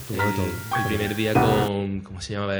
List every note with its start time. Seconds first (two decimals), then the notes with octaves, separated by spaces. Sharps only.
0.19 A#5 F6 B6
0.71 G5 C#6 G#6
1.35 E1 C2 B3 G4 D#7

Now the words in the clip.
Tuvo el, de todo. el primer día con, ¿cómo se llamaba?